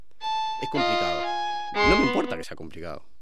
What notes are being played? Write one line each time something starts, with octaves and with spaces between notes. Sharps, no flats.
A5
F4 D#5
G#5
G#3 C6
B3